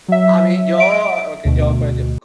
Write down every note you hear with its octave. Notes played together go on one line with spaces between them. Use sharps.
F#3 E5
E5 D7
D2 B2